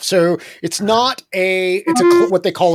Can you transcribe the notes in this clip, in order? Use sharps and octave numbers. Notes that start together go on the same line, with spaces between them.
E4
B3
F4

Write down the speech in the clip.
So it's not a it's a cl- what they call